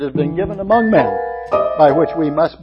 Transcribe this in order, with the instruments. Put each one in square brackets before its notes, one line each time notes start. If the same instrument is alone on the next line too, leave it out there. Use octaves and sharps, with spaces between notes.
[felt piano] E3
A6
A#4 B4 F5 F#5 G#5 B5
C5 D#5 E5 D6 D#6
A4 D5 E5 F5 G#5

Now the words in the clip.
has been given among men by which we must